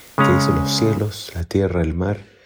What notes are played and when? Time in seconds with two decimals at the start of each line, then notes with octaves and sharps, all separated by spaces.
0.18 C#3 G#3 C#4 A#5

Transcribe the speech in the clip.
que hizo los cielos, la tierra, el mar